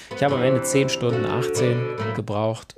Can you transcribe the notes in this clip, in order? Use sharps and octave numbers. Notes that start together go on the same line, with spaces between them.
B3
D2 C3 E3
D3 F#4
B2 D3 D5
A2 A3 A#3